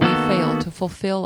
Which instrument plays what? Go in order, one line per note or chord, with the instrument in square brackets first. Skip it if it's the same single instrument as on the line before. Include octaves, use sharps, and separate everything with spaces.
[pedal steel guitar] D#3 A#3 B3 F#4 A4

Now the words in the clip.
we fail to fulfill